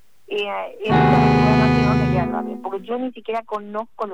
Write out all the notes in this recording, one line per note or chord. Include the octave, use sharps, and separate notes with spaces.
D#2 C3 D#3 A3 B3 F#4 G#4